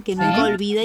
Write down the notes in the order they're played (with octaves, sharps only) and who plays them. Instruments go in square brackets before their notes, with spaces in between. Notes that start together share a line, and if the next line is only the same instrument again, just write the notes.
[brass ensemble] B2 A3 D4 F5 A5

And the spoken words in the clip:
que nunca olvida